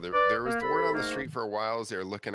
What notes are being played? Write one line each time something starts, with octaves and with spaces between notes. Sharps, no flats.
B4 D5
A#3
C2 A4 B5
G#2 A3 A#3